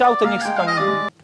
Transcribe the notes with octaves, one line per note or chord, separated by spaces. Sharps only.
D5
A#3 F5
G#5
G#3 G5
F5
D#5
G3 D5
G#3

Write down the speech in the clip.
auto, nie chce tam